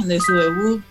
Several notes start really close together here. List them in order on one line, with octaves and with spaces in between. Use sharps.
D#6 B6 G6